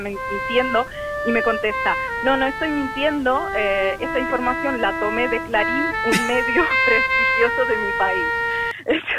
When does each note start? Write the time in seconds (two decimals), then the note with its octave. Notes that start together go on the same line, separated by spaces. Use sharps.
0.15 C5
0.92 D5
1.70 C5
2.08 A#4
2.46 A4
3.24 G4
4.00 E4
4.39 E4
4.77 E4
5.53 E4
5.92 A4
6.30 A#4
6.69 C5
7.08 C5
7.46 A#4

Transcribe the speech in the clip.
mintiendo y me contesta, no, no estoy mintiendo, eh, esa información la tomé de Clarín, un medio prestigioso de mi país.